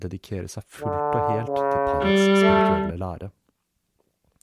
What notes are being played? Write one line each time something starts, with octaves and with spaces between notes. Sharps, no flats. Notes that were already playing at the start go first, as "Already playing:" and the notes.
D3
C#3
G3
A3